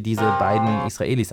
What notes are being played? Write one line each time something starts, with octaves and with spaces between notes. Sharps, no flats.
C3 A#4
C5
C#3